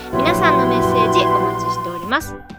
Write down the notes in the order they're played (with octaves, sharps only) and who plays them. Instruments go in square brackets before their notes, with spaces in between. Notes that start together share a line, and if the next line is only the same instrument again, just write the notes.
[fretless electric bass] A#1 F#3 [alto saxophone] E4 [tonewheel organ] F#4 G4 B4 [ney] C6